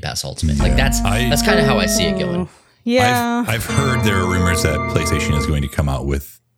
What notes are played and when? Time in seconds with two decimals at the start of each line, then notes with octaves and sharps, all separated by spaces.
0.60 G1 A#3
1.47 G#3 E5 A#6
3.68 F2 B2 A3 A#4 D6 C7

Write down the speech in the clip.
Pass Ultimate. Like that's I- that's kind of how I see it going. yeah I've, I've heard there are rumors that PlayStation is going to come out with